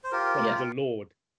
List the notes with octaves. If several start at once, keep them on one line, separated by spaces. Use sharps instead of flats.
C5
F4 G4 A#4